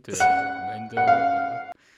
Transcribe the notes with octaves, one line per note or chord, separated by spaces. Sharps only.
F#5
F#5
F5